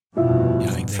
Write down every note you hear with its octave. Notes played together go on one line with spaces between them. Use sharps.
F1 G2 B2 E4 F4 E5